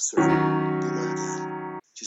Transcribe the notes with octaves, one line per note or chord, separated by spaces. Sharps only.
D#3 F#3 C#4